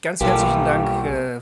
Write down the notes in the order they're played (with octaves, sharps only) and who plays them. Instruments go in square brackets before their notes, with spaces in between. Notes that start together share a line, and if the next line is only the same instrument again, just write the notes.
[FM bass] B1 [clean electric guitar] G3 B3 G4 [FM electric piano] A#3 A4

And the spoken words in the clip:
Ganz herzlichen Dank äh,